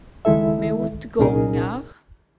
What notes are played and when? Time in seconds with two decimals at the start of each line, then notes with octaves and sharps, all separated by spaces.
0.25 C#2 D#3 G#3 E4 A4 E5
1.19 C2 A#2 C#4 D#4 G#4 A#4